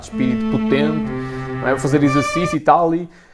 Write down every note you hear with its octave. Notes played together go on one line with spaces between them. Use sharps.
A3
C3
D5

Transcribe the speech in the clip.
de espírito potente, não é? Vou fazer exercício e tal, e